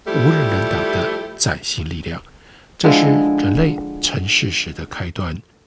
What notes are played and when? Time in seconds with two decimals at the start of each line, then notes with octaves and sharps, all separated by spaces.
0.07 F3 G3 A3 E4 G4
2.84 D3 F3 G#3 E4